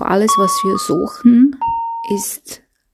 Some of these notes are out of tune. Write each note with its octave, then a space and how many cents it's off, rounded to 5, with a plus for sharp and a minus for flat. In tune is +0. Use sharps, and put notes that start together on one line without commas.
C#6 +15
D#6 -40
A#5 -20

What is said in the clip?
alles, was wir suchen, ist